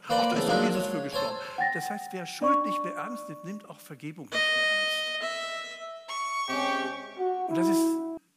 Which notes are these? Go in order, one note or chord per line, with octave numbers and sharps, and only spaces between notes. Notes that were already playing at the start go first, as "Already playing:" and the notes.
A#3 B4 C5 D5
E2 C#3 A3
F3 F#3 G#3 A#3 D4 D#4
C#5
A4 C5 C#5 G#5
F#5 G5 A6 A#6
D4 D5 C#6
D#5
E5
C#6
C3 G#3 C#4 G4
F#4
E4